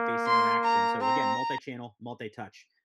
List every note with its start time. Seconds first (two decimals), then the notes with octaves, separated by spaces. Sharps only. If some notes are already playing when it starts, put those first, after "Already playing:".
Already playing: A#3
0.26 C6
0.64 A#5
1.01 C4 A#5